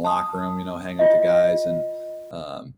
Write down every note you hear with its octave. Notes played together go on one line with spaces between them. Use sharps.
A5 D#6
F4 D#5